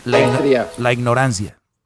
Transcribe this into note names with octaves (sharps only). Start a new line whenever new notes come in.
G#4 B4 D#5 E5 A#5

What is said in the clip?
La, la ignorancia.